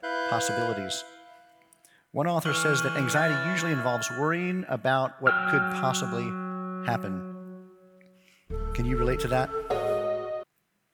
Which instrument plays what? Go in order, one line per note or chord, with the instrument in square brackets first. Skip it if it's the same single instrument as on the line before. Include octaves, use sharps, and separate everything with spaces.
[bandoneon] E4 B4 F5 F#6 G6
[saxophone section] D3 E3 [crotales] C#6 F6 F#7
[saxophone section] E3 C#5 E5 [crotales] A6
[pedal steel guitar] F#3 G5 E6 F6
[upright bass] D1 [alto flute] A4
[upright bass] D3 C#4
[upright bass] A2 [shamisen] G#3 C#5 F#5 [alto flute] F#4 [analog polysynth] D#5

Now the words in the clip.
possibilities. One author says that anxiety usually involves worrying about what could possibly happen. Can you relate to that?